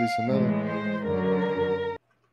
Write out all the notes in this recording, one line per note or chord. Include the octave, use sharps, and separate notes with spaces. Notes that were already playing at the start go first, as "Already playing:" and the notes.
Already playing: F5
A2 E3 G#3
C5
F#2 D3 F#3 A#4